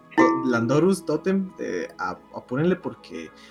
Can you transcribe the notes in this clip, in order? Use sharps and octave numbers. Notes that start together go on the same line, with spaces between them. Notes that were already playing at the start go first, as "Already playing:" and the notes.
E4 F#4 G#4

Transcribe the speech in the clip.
to Landorus Totem, eh, apúrenle porque